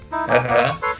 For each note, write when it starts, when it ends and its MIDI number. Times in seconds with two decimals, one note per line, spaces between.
0.12 0.25 63
0.12 0.25 64
0.29 0.41 58
0.29 0.41 59
0.29 0.41 61
0.29 0.41 63
0.48 0.60 58
0.48 0.60 59
0.48 0.60 78
0.64 0.75 85
0.82 0.91 69
0.82 0.91 71
0.82 0.91 73
0.82 0.91 84